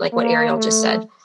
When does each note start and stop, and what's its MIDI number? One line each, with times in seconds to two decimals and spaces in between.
0.14 0.56 58
0.57 0.98 57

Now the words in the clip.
Like what Ariel just said,